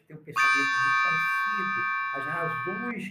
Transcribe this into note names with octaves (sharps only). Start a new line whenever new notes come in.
C#6 D#6 G6 A6 D7